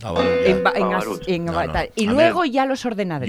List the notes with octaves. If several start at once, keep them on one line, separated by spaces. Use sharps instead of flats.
B3 C4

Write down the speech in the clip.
A barullo, ya. En ba- en A as- barullo. en No, ba- no. tal. Y A luego ver, ya los ordenadores.